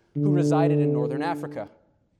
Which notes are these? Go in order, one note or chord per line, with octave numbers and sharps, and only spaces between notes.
D3